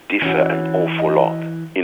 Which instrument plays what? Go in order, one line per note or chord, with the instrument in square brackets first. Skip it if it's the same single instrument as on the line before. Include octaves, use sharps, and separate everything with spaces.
[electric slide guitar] E3 [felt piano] C#4 F#4
[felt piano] D#5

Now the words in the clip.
differ an awful lot. You